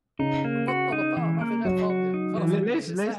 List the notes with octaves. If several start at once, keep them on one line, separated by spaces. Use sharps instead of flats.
C#3 D#4
A#3
F#4
D#4
E3
A#3
F#3 F#4
F#4
D#4
E3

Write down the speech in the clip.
بالضبط آه ما في غير فاضية. خلاص. ليش ليش.